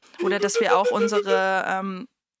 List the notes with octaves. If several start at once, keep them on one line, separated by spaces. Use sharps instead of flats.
F4
F#4
G#4
A#4
B4
B4
A#4
G#4
A#4